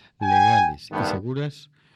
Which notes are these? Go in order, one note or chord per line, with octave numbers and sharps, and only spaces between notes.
G5 G#5
D2 G2 D#3 B3